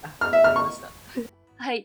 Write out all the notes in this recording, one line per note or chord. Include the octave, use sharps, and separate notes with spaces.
F6
E5
F6
C#6